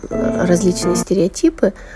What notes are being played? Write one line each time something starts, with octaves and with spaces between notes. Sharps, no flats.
A#2 A3 C4 E5
F3 A#3